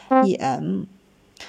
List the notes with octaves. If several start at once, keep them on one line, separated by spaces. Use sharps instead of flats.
C4